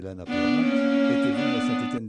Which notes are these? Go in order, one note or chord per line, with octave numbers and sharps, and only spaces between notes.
B3 D4
A#3 C#4
B3 D4